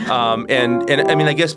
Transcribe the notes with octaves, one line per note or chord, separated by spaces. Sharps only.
C#2 C3 E3 G3
C#4 F4
C2 C3 G3 E4 G4